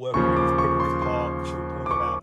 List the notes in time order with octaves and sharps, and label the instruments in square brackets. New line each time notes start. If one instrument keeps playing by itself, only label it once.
[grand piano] D#2 C#3 F3 C#6
D6
C#6
C6
C6
D6
C#6